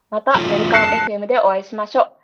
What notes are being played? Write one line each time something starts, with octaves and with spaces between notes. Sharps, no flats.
F#3 A3 F4
A5 F#6 C7 C#7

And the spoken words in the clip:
また、メルカン FM でお会いしましょう。